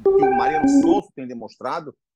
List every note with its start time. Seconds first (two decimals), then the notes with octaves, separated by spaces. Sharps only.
0.06 G4
0.22 G5
0.64 C#4
0.83 E4